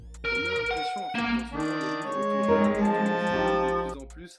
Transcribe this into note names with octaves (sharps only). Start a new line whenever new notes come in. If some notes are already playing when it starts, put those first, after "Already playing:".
A#4
F#5
A#3
D#3 D4
G#3 C#5
C4 D#4 A#4
F3 A5
D#4 G4